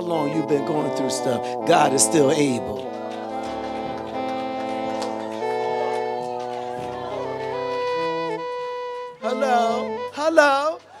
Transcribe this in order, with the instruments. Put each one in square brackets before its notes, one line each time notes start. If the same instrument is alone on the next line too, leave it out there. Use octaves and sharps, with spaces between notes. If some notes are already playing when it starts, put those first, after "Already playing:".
Already playing: [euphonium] A2
[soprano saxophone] C5
G#4
G#4
F4
[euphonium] C3 [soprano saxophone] D4
[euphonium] B2
[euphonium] A2 [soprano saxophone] C4
[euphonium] C3 [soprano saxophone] C4
[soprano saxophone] B3
B3
[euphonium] A2
[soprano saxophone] C4
C4
[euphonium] A2
[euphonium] B2 [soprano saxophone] A4
[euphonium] C3 [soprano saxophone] G#4
[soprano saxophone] B4
A4
A4
B4
[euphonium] E3
[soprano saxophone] A4
B4
[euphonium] A3 [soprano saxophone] C5
[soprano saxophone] A4
B4